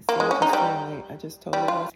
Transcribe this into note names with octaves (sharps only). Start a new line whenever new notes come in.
A#3
G#3
C#4
D#4
G#3
G3
G3
F4